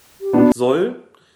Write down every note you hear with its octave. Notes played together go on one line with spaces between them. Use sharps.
G4
B3 D4 F#4